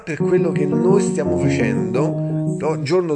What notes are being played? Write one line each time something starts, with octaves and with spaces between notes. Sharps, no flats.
F#3
F#3
F#3
A#3
F#3
F#3
F2
C#3
A#3
F#3
D#3
D#3
D#3
F#3
D#3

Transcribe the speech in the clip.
per quello che noi stiamo facendo no, giorno